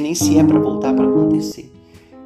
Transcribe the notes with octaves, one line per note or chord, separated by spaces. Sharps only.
G2
D#3
G#3
G#3
C4
G#3
D#3